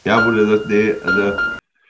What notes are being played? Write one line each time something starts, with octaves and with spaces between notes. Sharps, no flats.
F6
F6
F6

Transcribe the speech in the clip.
Ja, wo du sagst, nee, also